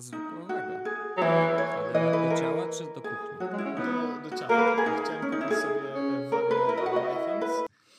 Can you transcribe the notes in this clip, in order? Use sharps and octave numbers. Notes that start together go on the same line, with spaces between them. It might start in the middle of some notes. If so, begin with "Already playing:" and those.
D#4
F#4
G#4
F#3
E3 E4
C#5
E3 D#5
B4
A#4
G#4
F#3 F#4
G#3
E4
C#4
B3 D#4
F#4
A#3 A#4
B4
A#4
G#4
D#4
C#4
D#4
E4
G#4
C#4
A#4
B4
E4 A#4
D#5
F#4
F#5
F#4
D#5
E4
B4